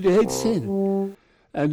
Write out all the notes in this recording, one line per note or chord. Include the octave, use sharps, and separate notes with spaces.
C2
G3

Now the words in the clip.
they hate sin? And